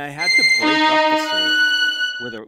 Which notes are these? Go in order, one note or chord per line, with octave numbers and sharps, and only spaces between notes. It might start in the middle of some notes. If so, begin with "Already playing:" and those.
C7
D#4
F#6